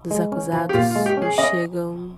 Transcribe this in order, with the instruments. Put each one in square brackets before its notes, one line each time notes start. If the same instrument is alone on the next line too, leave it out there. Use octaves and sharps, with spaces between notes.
[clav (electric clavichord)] G#3
C#4
F3
[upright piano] G4
[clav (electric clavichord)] A#2 [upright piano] F4
[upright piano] F4
[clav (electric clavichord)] G#3
[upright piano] G4
[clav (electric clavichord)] C#4 [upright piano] G#4
[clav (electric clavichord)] C#4 [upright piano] D#5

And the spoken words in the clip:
dos acusados nos chegam